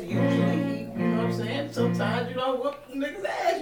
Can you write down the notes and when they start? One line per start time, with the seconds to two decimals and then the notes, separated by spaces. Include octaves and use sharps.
0.13 A#2 F3 C#4
0.95 A#2 F3
1.77 A#2 F3 A#3